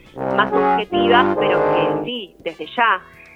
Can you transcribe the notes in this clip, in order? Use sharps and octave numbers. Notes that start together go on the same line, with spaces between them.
C2
F#3 C#4 G#4
G2 F4
G#1 D3 D#3 D4 G#4 C5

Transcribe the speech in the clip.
más subjetivas, pero que sí, desde ya.